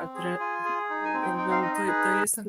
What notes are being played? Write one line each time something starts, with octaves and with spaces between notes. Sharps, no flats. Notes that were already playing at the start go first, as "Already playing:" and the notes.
Already playing: C4
G#4
F4 G#5
G#4
D#4
G#5
C4
G5
D#4 G5
F5
D#4 D#5
D#5
G#4 B4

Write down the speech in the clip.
alter, jakby to, to jest, tak.